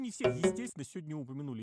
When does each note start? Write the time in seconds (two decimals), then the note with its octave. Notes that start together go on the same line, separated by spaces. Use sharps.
0.25 B2
0.44 F#3